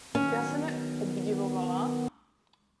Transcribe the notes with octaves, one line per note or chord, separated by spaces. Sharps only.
D#3 F#3 B3 C#4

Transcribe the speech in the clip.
já jsem je obdivovala,